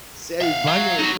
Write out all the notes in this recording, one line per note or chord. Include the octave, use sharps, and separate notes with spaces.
E5 F5
F#3
D#4 F#4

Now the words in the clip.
sea el baño de tu